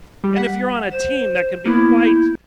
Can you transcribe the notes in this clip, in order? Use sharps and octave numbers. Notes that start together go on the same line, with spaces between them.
G3 G4
F#5 B6
C5 E7
A#3 B3 E4
G6